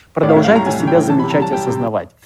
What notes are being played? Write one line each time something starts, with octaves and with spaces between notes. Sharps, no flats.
A2 D5
F5
E5
A2
F5
G3 A#5
A2 G#5
E3
G5
A2
E3 A5
B5
C3
A#5
G3 A5
G3 G5
C3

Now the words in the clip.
Продолжайте себя замечать и осознавать.